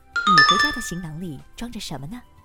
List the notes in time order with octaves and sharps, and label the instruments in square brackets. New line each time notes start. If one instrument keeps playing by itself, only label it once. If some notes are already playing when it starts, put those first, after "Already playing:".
[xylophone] F6
D#6
A6
D6
A6